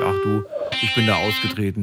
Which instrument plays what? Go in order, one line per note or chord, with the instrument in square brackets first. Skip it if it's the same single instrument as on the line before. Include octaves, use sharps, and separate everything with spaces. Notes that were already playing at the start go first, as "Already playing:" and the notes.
Already playing: [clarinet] G4
[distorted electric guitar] C4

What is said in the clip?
ach du, ich bin da ausgetreten,